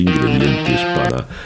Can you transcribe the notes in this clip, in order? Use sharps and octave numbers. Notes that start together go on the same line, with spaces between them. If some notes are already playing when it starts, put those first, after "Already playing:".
D#3
D3
D3
D#3
F3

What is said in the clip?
ingredientes para